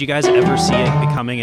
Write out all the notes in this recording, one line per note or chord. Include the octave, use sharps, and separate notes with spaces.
F#4 E5 F#5
E2 G3
D#2 D#5
D3